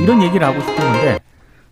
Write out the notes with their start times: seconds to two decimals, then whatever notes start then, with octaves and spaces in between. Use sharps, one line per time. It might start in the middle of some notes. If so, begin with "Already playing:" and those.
Already playing: C5
0.09 D#3 A#3
0.25 F#2
0.43 F3 C4 D#4
0.60 F#2
0.68 G#4
0.77 F3 C4 D#4 A#4
0.94 C5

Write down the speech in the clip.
이런 얘기를 하고 싶은 건데